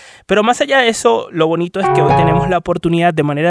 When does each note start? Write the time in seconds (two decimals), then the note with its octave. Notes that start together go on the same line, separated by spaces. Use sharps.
1.83 C#3 F#4 G5
2.09 A1 C#5 G#5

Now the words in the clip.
Pero más allá de eso, lo bonito es que hoy tenemos la oportunidad de manera